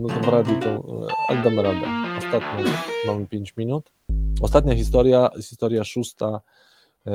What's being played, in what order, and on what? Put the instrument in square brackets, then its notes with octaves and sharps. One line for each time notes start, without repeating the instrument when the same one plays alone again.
[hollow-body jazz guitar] C#3 F3 F#3 A3
D3 C4 A#4 C5
C3 C4 E4
D4 F#4 G4 F5
[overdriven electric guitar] A5
A2
A4
D#4
A#3
F3
F3
D2
F#4
E3
A#4
[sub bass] G#1